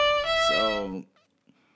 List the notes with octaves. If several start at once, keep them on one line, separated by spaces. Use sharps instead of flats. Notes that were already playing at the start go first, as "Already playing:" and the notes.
Already playing: D5
E5